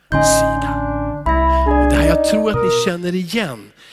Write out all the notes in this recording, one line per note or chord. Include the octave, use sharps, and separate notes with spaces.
A1 D3 C#4 D#4 G#5 C6 G6
D4
C2 E4 B5 A#6
D4 G#4 D5
D#4 D5
B2 A#4 D#6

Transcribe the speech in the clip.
sida. Och det här, jag tror att ni känner igen